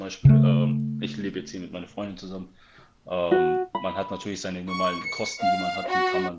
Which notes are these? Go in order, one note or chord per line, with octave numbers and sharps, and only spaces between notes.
C#3 A3
F#4
B5
C#6
C#7
F5
F#4